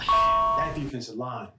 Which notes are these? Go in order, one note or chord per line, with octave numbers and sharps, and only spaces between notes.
E5 A#5 C#6